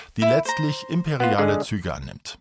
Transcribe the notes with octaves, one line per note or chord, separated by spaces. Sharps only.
E4
C5 A#5
B3 F4
D3 G#3 G#4